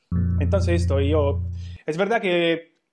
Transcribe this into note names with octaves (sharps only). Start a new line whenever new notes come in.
F2 A#2